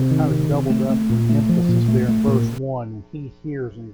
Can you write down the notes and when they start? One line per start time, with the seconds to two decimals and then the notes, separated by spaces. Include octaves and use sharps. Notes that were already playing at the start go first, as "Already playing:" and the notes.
Already playing: C3
0.11 D#3
0.31 C3
0.51 C3
0.70 A3
0.90 A3
1.10 A#2
1.29 A3
1.49 F3
1.69 A#2
1.88 A3
2.08 A3
2.27 A#2